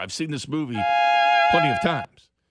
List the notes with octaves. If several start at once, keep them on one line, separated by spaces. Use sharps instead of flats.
F5 G#5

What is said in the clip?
I've seen this movie plenty of times.